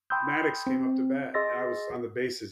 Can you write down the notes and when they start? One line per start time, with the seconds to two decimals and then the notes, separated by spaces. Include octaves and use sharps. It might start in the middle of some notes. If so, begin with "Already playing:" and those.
0.10 G5 B5 C6 D#6 E6 G6
0.67 C4
1.34 G#4 D#5 C6 E6 A6 A#6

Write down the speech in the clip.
Maddux came up to bat. I was on the bases.